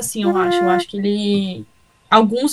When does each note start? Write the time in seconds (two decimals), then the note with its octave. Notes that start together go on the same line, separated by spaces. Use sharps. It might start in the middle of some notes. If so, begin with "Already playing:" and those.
0.24 F4
0.33 F#4
0.44 F4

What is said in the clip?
assim, eu acho. Eu acho que ele alguns